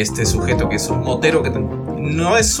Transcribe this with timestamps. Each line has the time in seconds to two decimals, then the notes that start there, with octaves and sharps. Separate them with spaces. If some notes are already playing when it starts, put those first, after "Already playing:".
0.09 C2
0.25 F2 G4
0.38 F2 F4
0.52 D#4
0.58 D#3
0.64 C#4 F4
0.73 D#3
0.90 F2 C4 D#4
1.06 D#3
1.22 D#3 A#3 C#4
1.40 F2
1.45 A#3
1.55 C3 C4
1.71 C3
1.88 D#3 A#3
2.05 F2
2.20 A#2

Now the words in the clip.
este sujeto que es un motero que no es